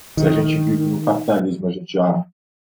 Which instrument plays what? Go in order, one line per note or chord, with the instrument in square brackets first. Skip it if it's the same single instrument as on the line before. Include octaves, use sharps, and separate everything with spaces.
[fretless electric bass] D#3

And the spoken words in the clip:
se a gente vive no capitalismo, a gente já